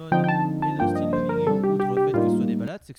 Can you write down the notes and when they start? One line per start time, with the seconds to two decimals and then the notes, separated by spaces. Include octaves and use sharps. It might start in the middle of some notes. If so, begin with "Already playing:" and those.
0.12 D3 F3 C4 D#4 G5
0.24 G5
0.28 A5
0.62 A5
0.79 G2 F3 A#3 D4 G5
0.95 D#5
1.13 C5
1.29 A#4
1.47 C3 G3 D4 A4
1.63 G4
1.80 G4
1.97 G4
2.14 A2 G3 A#3 D#4 F4